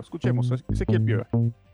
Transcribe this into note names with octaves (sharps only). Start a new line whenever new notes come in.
B2
G#1
A2
A#2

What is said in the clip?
Escuchemos Ezequiel Piovi.